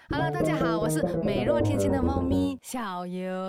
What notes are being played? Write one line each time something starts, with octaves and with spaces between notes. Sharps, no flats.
C#3
D3
D#3
E3
D#3
F3
E3
C3
B2
A#2
G#2
G2
F#2
E2
F2
F#2